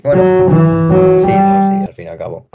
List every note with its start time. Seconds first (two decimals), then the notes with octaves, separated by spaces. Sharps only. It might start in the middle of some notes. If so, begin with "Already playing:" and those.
0.14 F#3
0.51 E3
0.90 F#3
1.28 G3